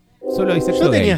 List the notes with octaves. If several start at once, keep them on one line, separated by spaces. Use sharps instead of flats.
C4 D#4 F#4 G4 B4 C5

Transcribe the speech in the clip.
solo hay sexo Yo tenía gay.